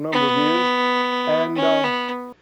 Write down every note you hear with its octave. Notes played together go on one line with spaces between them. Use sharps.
B3
C#4
B3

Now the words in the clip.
number of years. And uh,